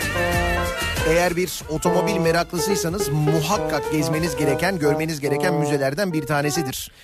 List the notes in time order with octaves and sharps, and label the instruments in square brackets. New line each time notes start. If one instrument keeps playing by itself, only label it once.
[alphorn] F3 [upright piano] C5
[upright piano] C5
B4
[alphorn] E3 [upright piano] A4
[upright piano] A4
G#4
G#4
G#4
[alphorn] D#3 [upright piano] B4
[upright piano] A4
A#4
[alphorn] E3
[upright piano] C5
B4
A#4
[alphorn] D#3
[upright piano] B4
[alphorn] D#3
D3
[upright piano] A#4
F#4
G4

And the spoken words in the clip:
Eğer bir otomobil meraklısıysanız muhakkak gezmeniz gereken, görmeniz gereken müzelerden bir tanesidir.